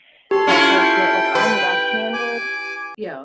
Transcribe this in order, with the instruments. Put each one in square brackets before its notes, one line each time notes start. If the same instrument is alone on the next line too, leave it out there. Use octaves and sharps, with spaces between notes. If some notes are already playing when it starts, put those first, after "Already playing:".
[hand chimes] G4 [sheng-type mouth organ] A4 C6
[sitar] C#4 E4 F4
[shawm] G5
[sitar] B4
[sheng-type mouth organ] G#5 D6